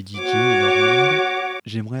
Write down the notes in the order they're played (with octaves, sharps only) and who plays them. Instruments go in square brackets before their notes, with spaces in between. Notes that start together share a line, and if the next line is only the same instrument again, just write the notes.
[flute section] F#4 F#5 [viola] C#5 D6